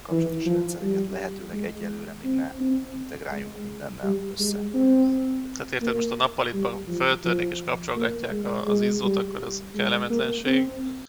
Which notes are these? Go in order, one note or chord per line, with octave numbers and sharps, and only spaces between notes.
E3
F3
G3
G#3
C4
C4
G#3
G3
G#3
C4
A#3
G3
F3
F3
A#3
G#3
G#3
G3
G#3
A#3
C4